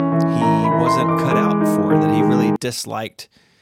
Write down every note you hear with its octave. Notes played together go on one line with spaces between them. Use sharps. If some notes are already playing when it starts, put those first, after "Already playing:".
Already playing: E3 C#4
E3
E3 A#5
B5
E3
C6
E3
D6
G#3 D6
D#4
D#3
G#3